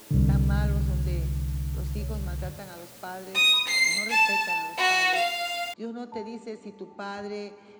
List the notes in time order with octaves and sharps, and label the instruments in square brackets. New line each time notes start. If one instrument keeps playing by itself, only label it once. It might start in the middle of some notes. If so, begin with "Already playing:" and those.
[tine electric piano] C2 D3
[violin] D#6
C7
A5
F#4
F5